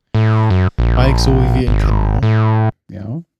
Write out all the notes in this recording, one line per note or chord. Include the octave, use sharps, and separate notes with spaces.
A2
F#2
A#1
G#1
A2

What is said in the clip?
Mike, so wie wir ihn kennen, ne? Ja,